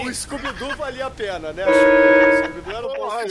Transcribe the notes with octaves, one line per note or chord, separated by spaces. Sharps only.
D#4 E4 A#4 B4 C#5